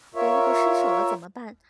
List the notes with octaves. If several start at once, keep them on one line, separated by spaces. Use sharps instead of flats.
F4 A#4 C#5 E5